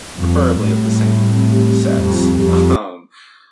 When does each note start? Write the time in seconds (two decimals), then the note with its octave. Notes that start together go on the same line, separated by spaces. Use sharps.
0.17 F2 G3
0.40 C4
0.62 A2 G4
0.84 G3
1.06 G3
1.29 C4
1.51 G4
1.73 G3
1.95 F2 G3
2.18 C4
2.40 F2 G4